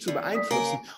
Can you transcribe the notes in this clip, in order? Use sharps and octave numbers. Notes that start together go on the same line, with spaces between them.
E2
D5 D#6 B6
C#3 A#3 A#4 G#5 D7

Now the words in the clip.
zu beeinflussen,